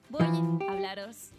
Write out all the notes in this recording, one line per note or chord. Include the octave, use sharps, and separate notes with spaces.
E3 F3
G4